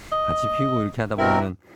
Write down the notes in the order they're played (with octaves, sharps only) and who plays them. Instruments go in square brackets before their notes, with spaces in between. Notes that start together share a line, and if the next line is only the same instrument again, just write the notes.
[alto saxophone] D#5
[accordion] B2 C4 A#4 [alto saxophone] E4